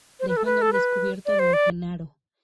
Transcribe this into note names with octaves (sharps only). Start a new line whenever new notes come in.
C5
B4
A4
B4
A4
B4
D5
C5
D5